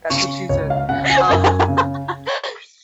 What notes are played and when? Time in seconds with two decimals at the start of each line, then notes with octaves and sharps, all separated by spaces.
0.10 C#3 C#6
0.49 C#2 C#5
0.70 F5
0.89 C#3 F#5
1.10 G#5
1.29 F#2
1.68 C#3